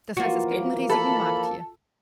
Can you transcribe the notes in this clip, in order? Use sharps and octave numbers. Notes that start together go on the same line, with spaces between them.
E3 F3 A#3 F4 F#4
A4 B5